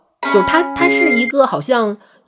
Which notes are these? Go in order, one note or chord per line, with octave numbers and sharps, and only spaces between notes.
C#4 B5
C#3 C7